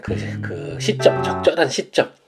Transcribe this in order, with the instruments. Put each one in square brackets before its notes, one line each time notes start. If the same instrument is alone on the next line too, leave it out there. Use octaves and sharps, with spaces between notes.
[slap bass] G#2 B2 D3
D3
C3
[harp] G4 A4 E5
F#2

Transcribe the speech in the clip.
그, 그 시점 적절한 시점.